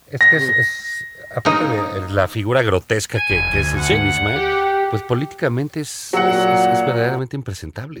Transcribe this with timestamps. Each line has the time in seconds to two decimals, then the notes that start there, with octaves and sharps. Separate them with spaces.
0.21 A#6
1.45 A#3 D#4
3.15 G#5
3.30 F1
3.53 D2
3.76 F#5
4.36 G4
6.13 A#2 F#3 F#5